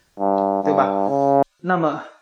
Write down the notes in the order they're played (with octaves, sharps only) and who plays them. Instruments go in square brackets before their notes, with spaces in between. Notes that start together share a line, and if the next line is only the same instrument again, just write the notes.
[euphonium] G2
G2
C#3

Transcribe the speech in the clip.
对吧？那么